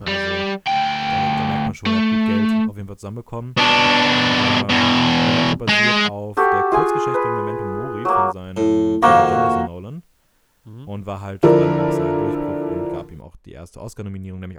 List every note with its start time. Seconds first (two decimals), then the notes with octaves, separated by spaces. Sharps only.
0.08 G3
0.67 D2 G5
1.86 A3
3.57 B2 D4
4.69 E2 B2
5.69 G#3
6.37 F#4 G4 A4
6.72 F4 G#4 G#5
7.14 B4
8.05 F#3 A#3
8.57 A2
9.02 F2 C3 D#3 A#3 F#4
11.43 D3 F3 D4 E4 A4 A#4